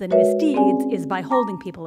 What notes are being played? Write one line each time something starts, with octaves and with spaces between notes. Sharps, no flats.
G#3 F#4 A#4 B4 C#5 E5
C4 C#4 G#4 D5 G#5
A5 A#5 D6 A#6